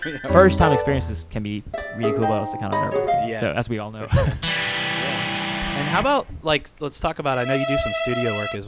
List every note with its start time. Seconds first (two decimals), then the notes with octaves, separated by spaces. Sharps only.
0.02 F#6 G6 A6 B6
0.28 F2 G3 D#4 C#5 B6
0.60 A4 B4 D5 F#5 A5
0.90 E2
1.74 D5 E5
2.03 C#4 G#4 A#4 E5
2.22 D#4 C5 D#5 G5
2.72 D#4 C#5 D#5 B5
2.91 F#4 G#4 C#5
3.07 D#5 F5
4.44 E3 G3
7.23 E5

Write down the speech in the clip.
Yeah. First time experiences can be really cool, but also kind of nerve wracking. Yeah. So as we all know. Yeah. And how about like let's talk about I know you do some studio work as